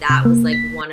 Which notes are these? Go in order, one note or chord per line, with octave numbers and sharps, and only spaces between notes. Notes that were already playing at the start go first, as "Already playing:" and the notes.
C3
A#3
B6